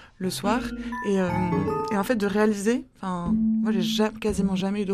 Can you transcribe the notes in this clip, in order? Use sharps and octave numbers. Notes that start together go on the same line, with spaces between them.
C3
G#1 A#3 B3
B5 A6
D2 A2 D#3 G#5 A5 C#7
G2 D#3 C#4 G#4 C#6
A4 A5 D#6
A3
F#3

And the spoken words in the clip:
le soir, et, euh, et en fait de réaliser, enfin, moi j'ai ja- quasiment jamais eu de